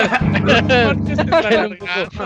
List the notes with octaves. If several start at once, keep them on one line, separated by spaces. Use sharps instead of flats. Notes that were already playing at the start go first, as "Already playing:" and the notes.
D2 G2 C#3 E3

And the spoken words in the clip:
un,